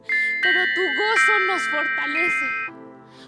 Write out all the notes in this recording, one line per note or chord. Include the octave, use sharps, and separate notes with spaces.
A6 C7
G6 A#6 B6 F#7
E6 G6 A#6 C7 D7
C7 D#7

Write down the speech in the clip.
Pero tu gozo nos fortalece.